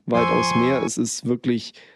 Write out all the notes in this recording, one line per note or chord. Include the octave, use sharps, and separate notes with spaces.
F2 C5 G#5 C6 C#6 E6